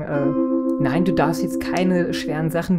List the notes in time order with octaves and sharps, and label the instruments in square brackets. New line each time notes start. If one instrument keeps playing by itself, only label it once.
[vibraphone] C4 E4 C5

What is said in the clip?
äh, nein, du darfst jetzt keine schweren Sachen